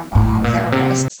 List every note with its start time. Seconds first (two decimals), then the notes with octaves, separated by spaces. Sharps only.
0.15 A2
0.44 A#2
0.72 C3